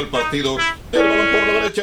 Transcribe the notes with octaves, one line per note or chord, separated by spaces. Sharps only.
D#4
E4
C#4 E4 A4 D5